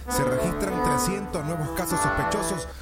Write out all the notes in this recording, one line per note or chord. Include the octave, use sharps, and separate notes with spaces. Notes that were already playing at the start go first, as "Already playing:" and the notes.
D2 B3
D3 A3
D2 B3
D3
G2
E3
G2 A3 D4
E3